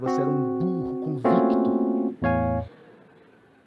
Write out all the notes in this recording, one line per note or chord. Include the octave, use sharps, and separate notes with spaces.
C4 F#4
A3 A#3 C4 C#4 F4 F#4
E2 A2 C#5 F5 G#5